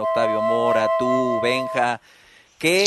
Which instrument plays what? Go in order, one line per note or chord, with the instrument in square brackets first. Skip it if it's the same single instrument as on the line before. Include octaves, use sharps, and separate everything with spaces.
[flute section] E5 C6